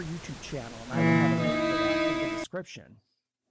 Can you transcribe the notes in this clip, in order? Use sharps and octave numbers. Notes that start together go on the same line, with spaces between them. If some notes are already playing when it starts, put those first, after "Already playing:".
A#2 E3
D#4 E4